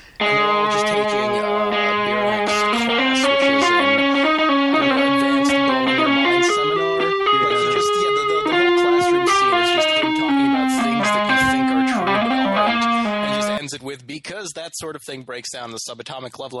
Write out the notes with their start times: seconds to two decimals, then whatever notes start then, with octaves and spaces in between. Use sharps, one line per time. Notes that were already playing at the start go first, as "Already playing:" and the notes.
0.21 G#3
1.72 G#3
2.48 G#3
2.73 A#3
2.89 A#3
2.98 C4
3.23 C#4
3.42 C#4
3.62 F4
3.80 C#4
3.98 C#4
4.15 C#4
4.25 D#4
4.39 D#4
4.49 C#4
4.74 D#4
4.82 C#4
4.90 C4
4.97 C#4
5.50 C#4
5.69 C4
5.87 C4
5.98 D#4
6.06 C#4
6.25 F4
6.50 G#4
6.76 G4
7.01 G4
7.26 G#4
7.51 G#4
7.77 G#4
8.45 D#4
8.52 F4
9.27 G4
9.52 F4
9.78 D#4
10.03 D#4
10.28 C#4
10.54 C4
10.79 A#3
11.00 G3
11.03 G#3
11.29 C4
11.99 F3
12.07 G3
12.15 G#3
12.21 A#3
12.30 C4
12.45 G3
12.56 G#3
12.67 A#3
13.05 G#3